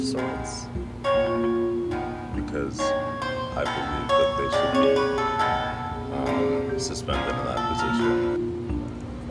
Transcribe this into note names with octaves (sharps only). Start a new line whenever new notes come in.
D#3 G#3 B3
D#3 G#3 B3 C#5
D#3 G#3 B3
D#3 G#3 C#5
C5
D#3 G#3 B3 A4
C#5
D#3 G#3 D5
C#5
B4
A4
D#3 G#3 B3 A4
D3 F3 A#3
D3 F3 A#3 G#4
A4
A#4
D3 F3 A#3 B4